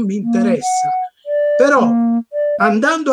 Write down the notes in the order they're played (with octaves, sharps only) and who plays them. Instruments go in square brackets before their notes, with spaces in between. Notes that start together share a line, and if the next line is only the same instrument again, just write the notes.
[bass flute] A#3
F#5
D5
A#3
D5
F5